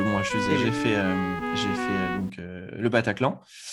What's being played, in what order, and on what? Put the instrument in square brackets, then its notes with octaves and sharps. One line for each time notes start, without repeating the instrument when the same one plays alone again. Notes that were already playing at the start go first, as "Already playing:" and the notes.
Already playing: [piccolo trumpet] C#5
[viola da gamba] B3 [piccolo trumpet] B4
[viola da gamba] D4 [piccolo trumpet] A4
[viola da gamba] C#4 [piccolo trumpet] G#4
[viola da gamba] B3 [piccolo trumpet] G#4
[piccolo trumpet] F#4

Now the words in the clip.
moi, je faisais, eh j'ai fait, j'ai fait donc, le Bataclan.